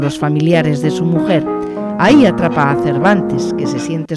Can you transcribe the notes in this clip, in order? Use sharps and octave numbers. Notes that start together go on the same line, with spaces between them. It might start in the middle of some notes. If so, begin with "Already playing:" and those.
Already playing: D#4
F#4
B3
F#3
D#4
G#4
G#3
A#2
B3
F4
G#3
F3
D4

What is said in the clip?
los familiares de su mujer. Ahí atrapa a Cervantes, que se siente